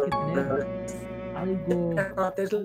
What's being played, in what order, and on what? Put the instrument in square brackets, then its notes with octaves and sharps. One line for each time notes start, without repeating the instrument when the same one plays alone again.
[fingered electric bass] B1 A#2 G#3 [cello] F#3 [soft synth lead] C#5 [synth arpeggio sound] G#5 C#6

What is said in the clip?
que tener algo, Tesla,